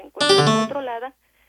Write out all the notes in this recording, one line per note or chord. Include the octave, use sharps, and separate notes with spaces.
D4
G4
D3
A3